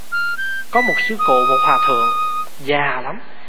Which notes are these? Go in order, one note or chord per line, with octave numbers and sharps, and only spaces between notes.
F6
G6
B6
D#6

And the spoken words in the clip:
có một sư cụ, một hòa thượng, già lắm.